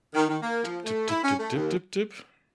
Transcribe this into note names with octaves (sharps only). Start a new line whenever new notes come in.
D#3
D#3
A#3
F3
A3
E4
C#4
A3
D#2